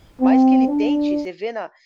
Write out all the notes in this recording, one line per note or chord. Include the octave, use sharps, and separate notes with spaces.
C4
D4